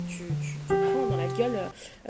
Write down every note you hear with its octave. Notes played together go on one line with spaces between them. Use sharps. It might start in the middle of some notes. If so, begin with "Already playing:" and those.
Already playing: F3
D3
F3 G4
C3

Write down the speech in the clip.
Tu, tu te prends dans la gueule